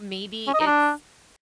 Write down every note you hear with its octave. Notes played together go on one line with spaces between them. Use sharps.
C#4
D#5
D#4
D4